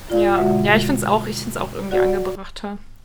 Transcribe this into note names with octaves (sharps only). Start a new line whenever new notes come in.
G2 F4 D5 F5
B2 D3 G#3 F#4 E5 F#5
F#4 D5 F#5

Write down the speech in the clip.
Ja, ja, ich finde es auch, ich find's auch irgendwie angebrachter.